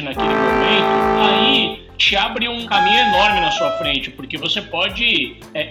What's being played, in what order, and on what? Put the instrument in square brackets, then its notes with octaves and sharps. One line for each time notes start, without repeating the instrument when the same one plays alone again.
[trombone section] A1 A3 G4
[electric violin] G#5
E5